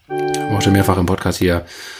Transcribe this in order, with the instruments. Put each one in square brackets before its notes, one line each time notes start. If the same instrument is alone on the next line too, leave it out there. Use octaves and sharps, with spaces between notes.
[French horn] D3 [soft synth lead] F#4 [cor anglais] G5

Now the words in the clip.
haben auch schon mehrfach im Podcast hier